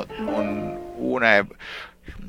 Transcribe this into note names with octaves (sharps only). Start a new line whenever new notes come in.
A4
A3
D4
D#5
F4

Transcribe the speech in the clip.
una,